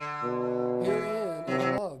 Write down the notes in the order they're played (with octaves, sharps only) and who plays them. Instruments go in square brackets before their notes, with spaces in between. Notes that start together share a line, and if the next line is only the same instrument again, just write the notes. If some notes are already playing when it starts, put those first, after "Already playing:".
Already playing: [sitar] D3
[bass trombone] B2
[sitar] E3
[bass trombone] C3 [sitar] F#3
[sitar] F#3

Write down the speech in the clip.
Herein is love.